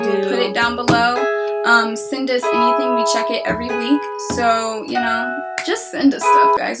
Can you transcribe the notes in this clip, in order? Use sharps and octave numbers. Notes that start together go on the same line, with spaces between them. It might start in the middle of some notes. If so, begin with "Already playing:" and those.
Already playing: G#4 C#5 G#5
G#4 E5 G#5
E4 G#4 E5
G#4 B4 G#5
F#4 E5 G#5
E4 G#4 B4